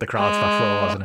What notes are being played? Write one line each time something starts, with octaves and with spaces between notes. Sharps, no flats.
G#3